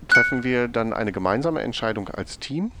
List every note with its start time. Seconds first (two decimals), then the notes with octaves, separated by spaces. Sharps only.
0.12 F#6 C#7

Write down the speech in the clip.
Treffen wir dann eine gemeinsame Entscheidung als Team?